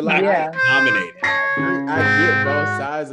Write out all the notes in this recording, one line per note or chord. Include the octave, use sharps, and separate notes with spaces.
C5
C#5 A5 A#6 C7
C#3
G#2 C4
F#4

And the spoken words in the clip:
like, Yeah. Nominated. I agree. I get both sides